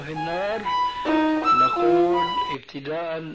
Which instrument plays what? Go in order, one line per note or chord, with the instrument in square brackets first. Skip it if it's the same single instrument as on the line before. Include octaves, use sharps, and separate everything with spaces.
[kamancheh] G#5
B5
D#4
E6
F4
B5